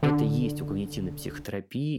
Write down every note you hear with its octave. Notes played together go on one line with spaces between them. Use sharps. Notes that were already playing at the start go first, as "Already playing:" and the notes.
D3